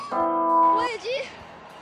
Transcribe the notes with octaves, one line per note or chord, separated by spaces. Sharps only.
G3 B3 E4 C5